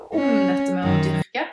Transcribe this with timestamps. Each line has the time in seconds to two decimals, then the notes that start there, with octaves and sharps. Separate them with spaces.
0.14 C#4
0.83 F#2 D#3